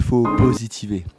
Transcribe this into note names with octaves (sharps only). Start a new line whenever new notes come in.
D3 G#3 C4 D#4 C6 D#6